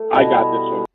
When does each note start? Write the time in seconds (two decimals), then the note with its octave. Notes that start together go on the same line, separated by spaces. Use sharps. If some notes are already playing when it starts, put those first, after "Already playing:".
Already playing: A3
0.14 B2 G3 B3 E4